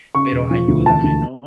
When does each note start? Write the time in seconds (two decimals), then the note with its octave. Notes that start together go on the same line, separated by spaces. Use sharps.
0.15 C#3 C#6
0.32 E1
0.51 F3
0.68 D2
0.86 E3 A5
1.03 D2